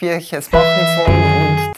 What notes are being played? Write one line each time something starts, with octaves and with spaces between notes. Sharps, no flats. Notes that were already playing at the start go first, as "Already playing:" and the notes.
E3 B4 E5
F#2 D3 D#3 G#4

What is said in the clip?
wie ich es machen soll und